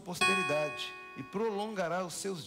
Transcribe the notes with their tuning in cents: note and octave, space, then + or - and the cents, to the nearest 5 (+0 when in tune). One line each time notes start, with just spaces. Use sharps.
F#4 -5 G#5 +0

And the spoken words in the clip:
posteridade e prolongará os seus